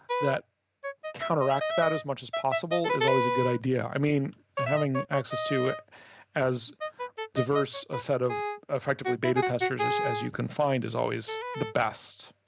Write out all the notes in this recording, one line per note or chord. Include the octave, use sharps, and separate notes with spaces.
B4
C#5
D#5
E5
D#5
E5
D#5
E5
D#5
E5
E5
D#5
A4
B4
A4
B4
C#5
E5
D#5
C#5
C#5
D#5
D#5
B4
A4
D#5
D#5
C#5
B4
G#4
F#4
E4
G#4
F#4
F#4
G#4
A4
B4
A4